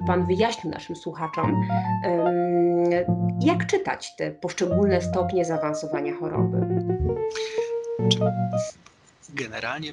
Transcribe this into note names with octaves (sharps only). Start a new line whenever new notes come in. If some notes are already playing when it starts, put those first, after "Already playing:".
Already playing: F#2 F3 A5
C#6
C6
A2 F#3 A#5
F5
F#5
A5
D#5
F5
A2 F3
C#5
F#2 F3 D#5
F5
D#5
F4
A2 F3 F#4
F4
F#4
F4
F#4
A#4
A4
A#4
A#2 F#3 A4
D#5
F5
D#5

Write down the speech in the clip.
Pan wyjaśnił naszym słuchaczom, jak czytać te poszczególne stopnie zaawansowania choroby? Generalnie